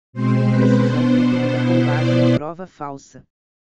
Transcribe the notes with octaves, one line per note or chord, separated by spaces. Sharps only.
B2 G#3 C4 C5
B4
B2 B3 D4 C5
C5
B2 B3 E4 C5
D5